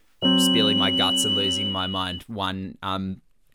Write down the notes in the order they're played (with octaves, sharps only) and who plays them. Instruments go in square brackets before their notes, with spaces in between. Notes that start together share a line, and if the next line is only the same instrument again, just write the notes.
[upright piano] F#3 C4 [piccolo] F#7